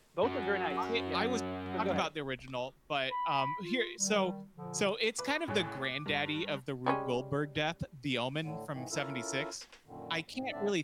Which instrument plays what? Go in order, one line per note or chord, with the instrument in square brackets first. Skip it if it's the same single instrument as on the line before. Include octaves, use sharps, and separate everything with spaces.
[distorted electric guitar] F#2 F#3
[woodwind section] B5
F4
D#3 F#3 G3
A#2 D3 F3
[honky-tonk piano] B4 B5 D6
A1 A2 G#3 C#5 G#5 F#6
D6
G2
[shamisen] G3 G#3 C#4
[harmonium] A2 D3
G#2 D#3 E3
C#4 E4 F4 A4 A#4
F#2 A#2 D3 D#3
G#2
A2 D3 C4 D4 D5 E5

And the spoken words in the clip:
both are very nice. I, Yeah. I was talking about the original, but um, here, so so it's kind of the granddaddy of the Rube Goldberg death, The Omen from '76. I can't really